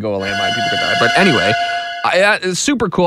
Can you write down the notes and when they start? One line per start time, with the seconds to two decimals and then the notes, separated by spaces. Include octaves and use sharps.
0.23 F5 F#6 G#6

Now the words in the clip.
go a landmine. People could die. But anyway, I, uh, it's super cool.